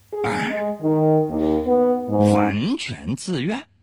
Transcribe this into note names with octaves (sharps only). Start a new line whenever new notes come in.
G#4
G#3
D#3
D#2
B3
G#2